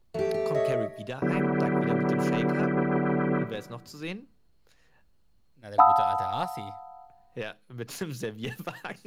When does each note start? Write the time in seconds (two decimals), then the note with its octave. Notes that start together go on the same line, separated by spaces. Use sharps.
0.14 F#3 A3 G4
0.34 G4
0.55 C#5 D#5 E5
1.22 D3 F#3 B3 E4 G4
5.78 F5 F#5 A5 B5 D#6 E6